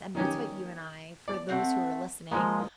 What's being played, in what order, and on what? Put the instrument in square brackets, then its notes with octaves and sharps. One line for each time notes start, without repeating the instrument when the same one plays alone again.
[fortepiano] D#3 C#4 G4
D5
[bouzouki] A3 C4 F#5
[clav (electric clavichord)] F3 G#3 A#3 [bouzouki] D#5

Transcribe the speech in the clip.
And that's what you and I, for those who are listening,